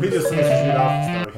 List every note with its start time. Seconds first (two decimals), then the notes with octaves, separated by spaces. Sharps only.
0.11 A#4
0.25 C#5
0.32 E3
0.37 D3 D5
0.50 C#3 E5
0.60 D3
0.69 F5
0.79 G5
0.88 F5
1.07 F3